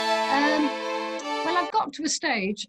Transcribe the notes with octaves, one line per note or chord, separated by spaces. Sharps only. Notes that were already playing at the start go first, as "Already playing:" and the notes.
Already playing: A3 E4 A4 E5 A5
C5
C5
D4 G4 A4 D5